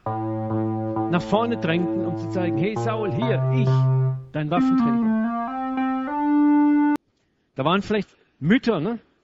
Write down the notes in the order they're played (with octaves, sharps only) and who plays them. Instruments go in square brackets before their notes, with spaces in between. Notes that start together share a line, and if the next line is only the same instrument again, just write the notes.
[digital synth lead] A2
A2
A2
A#2
C3
C3
C4
A#3
A3
A#3
C4
C4
D4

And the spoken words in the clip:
nach vorne drängten, um zu zeigen, hey Saul, hier, ich, dein Waffenträger. Da waren vielleicht Mütter, ne,